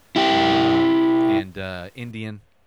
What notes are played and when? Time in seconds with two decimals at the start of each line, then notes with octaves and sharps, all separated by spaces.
0.16 E4 G4